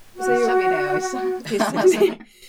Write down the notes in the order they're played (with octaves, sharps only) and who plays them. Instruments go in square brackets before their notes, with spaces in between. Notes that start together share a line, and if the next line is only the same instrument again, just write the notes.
[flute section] F#4